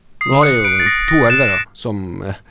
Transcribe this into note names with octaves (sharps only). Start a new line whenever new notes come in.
D#6 C7
F#6 C#7
F#6 D7
A6
D#6 A#6
D#6 A#6
F#6 E7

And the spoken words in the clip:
Nå har de jo to elvere som